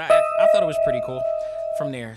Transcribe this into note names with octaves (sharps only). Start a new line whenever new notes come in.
D#5 E5